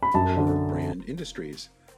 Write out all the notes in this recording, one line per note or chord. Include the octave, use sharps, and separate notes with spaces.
B5
F#2 A5
D3